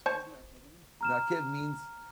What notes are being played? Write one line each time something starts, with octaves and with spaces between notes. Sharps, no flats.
C5 C#5 A5
A#5 F6 E7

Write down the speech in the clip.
What does ma'akev mean? Ma'akev means,